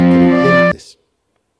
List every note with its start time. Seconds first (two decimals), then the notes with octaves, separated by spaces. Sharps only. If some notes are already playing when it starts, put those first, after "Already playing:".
Already playing: F3 C4
0.32 D5